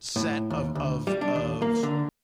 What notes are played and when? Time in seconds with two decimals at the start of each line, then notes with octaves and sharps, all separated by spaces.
0.16 A2
0.50 D#2
0.75 D2
1.07 G3
1.21 D4
1.36 D#2
1.62 A#3
1.83 D3